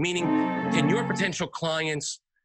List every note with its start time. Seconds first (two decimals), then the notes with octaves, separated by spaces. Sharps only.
0.18 C3 F#3 C4 D#4 A4
0.63 C#3 F#3 A#3 C#4